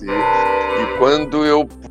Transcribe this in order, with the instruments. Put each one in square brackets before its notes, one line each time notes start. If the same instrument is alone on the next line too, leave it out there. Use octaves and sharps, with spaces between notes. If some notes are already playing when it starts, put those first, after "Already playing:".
[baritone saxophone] C3 [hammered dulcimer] D4 A#4 [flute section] B4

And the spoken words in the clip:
E e quando eu